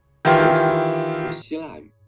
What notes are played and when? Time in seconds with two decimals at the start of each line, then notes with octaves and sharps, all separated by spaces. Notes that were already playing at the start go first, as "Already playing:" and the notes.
0.25 D#3 E3 E4 F4 G4